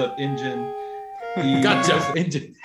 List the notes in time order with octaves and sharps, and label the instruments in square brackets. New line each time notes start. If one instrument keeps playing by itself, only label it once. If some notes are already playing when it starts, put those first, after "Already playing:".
Already playing: [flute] G5
[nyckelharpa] G#4
[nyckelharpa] A#4 [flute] F5
[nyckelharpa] C#5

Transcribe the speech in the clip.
up, engine. Y, gotcha, engine.